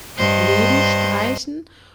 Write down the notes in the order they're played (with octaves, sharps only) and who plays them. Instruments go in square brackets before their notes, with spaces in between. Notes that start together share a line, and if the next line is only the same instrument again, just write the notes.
[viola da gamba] G2 C5 D#5